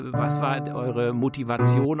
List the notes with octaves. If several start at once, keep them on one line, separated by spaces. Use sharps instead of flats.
D3
B2